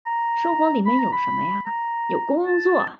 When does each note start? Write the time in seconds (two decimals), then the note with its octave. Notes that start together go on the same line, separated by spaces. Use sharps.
0.06 A#5
0.86 B5
0.99 A#5
1.12 B5
1.66 A#5
2.46 A5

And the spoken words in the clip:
生活里面有什么呀？有工作